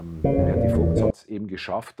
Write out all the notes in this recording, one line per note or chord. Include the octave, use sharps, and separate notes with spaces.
C#3
F2
A#2
E2
A2